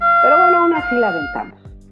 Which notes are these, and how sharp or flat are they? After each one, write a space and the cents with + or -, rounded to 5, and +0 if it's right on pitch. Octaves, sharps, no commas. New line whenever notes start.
F5 -30
F5 +25